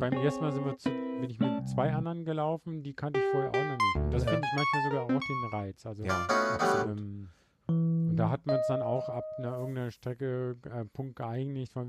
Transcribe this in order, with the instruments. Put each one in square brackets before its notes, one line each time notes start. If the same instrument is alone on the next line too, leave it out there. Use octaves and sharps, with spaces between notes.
[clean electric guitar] C4 G#4 C#5
C4 E4 A#4 B4
A3 C#4 D5 F5 A5
C2
[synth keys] G4
G4
C6
D2
D5
G#5
C#6
A5
A#4
C4
C#6
[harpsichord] F4 D5 C6
A3 B3 C#4 D#4 F4 F#4
D3 F#3 G3 A3 B3 D#4
[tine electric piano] E3
D#5